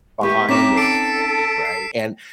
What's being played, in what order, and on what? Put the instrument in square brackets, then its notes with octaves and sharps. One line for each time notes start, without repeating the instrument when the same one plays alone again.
[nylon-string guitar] G#3 B3 E4 [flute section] G4 C#6
[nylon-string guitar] C4 C#4 D#4 [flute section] A#5 D6 [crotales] B6 E7
[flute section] A4 [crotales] C7 D7
[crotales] C7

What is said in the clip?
behind anymore, right? And